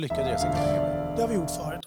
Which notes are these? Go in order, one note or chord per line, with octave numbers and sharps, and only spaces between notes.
E1 E5
F5
D2 D3 F3 A3 F5
D5
E1